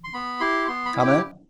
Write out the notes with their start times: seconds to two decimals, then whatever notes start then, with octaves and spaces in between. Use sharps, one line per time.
0.04 C6
0.14 B3 B5
0.40 E4 G4 C6
0.68 B3 C6
0.85 B5
0.94 E4 G4
1.04 G5